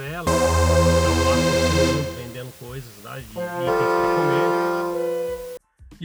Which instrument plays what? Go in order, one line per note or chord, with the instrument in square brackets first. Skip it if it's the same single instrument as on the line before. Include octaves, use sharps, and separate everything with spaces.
[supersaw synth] E2 C5
[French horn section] F3 [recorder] C5
[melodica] G3 F4 [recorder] A4
[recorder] B4